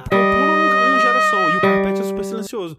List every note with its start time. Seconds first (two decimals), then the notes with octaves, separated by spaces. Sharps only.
0.12 G3 D#5
1.63 G3